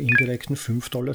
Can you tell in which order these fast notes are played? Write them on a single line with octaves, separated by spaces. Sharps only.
D#7 A6 G#6 D7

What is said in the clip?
indirekten 5 Dollar